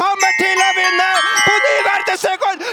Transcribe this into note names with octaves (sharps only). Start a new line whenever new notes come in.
A5 A#6 C7 C#7 E7
C6 A#6 C#7 D7 F#7
C#6 G#6 C#7
D6 E6 G6 A#6 G7
G#5 B6 C7 F#7
A#5